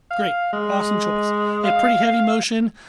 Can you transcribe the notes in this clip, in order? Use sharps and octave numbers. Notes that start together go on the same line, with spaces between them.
F5
G#3
F5